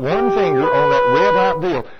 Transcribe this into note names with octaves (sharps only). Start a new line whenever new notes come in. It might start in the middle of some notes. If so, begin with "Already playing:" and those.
G4
B4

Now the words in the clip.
one finger on that red hot deal